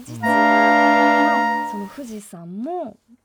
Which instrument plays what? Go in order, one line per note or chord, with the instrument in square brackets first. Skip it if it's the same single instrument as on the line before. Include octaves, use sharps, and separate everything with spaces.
[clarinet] A3 [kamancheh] D4 B4 [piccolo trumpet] F5 [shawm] A#5